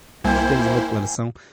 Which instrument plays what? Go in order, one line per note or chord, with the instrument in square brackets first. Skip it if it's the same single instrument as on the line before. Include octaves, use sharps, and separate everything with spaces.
[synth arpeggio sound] C2 [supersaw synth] A#3 E4 C5 [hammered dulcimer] G5 G#5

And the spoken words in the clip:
Aqui temos uma declaração